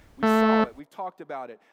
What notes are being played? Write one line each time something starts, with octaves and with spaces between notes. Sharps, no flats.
A3